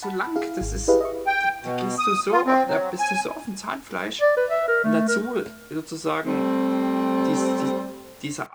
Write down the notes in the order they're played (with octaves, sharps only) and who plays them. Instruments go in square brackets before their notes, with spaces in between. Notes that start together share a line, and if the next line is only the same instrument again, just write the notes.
[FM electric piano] F#5 A5 B5
E4 G#4 F5
G#1
E4 G4 G#4 B4 D#5 F5
D#5 E5 C#6
[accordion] G5
B2
D#6
F4
C4
F#3
G#5
[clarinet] D5
B4
E5
A#4
A3
A#4
[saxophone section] G3 A3 C4